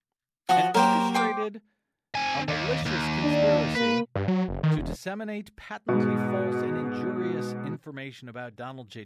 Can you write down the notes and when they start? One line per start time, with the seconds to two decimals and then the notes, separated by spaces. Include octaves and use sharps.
0.49 F3 F#4 F#5 D#6
0.74 F#3 A#3 G4 A#4 C5
1.14 C5 G5 D6
2.15 C4 G#5
2.48 D#2
2.86 D#2
3.23 D4
3.75 A#3 B4
4.16 G2
4.28 F#3
4.48 F#1
4.63 D#3
4.78 E1
5.88 G#2 B2